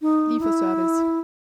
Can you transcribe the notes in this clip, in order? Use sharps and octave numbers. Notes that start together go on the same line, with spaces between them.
D#4
E4